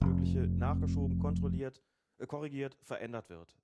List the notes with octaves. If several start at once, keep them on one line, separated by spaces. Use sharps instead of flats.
F1 F2